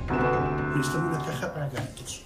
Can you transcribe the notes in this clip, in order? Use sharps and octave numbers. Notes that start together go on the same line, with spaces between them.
D2 C3 B4 E7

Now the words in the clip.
Necesitamos una caja para gastos,